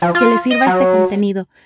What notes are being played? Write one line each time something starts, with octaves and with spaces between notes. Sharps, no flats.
F3
F4
D#5
F#3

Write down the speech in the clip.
que le sirva este contenido.